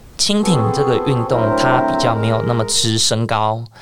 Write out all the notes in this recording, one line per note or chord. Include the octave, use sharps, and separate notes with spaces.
B3 C4 F#4 G#4 A4
D2 F#3 C4 E4 A#4 C5
G#3 A#4